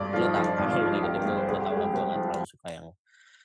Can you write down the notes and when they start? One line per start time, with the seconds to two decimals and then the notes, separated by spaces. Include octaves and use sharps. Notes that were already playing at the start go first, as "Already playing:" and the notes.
Already playing: G#1 G2 D5
0.13 F3 F4
0.25 D#4
0.36 F3 D#4
0.47 D4
0.58 G#1 D#4
0.70 F4
0.81 F3 D4
0.92 D#4
1.03 G#1 G4
1.15 A#4
1.25 G2 G#4
1.37 C5
1.48 C2 G#4
1.60 G4
1.70 G#3 G#4
1.77 G4
1.82 G#4
1.93 C2 C5
2.15 F3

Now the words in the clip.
Lu tak kalau lu ngikutin gue, lu tau lah gue nggak terlalu suka yang